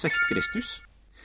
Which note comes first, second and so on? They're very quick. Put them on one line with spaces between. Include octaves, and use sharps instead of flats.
C#7 A6 F6